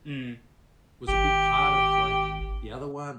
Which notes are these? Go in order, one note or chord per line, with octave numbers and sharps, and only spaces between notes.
G#1 G4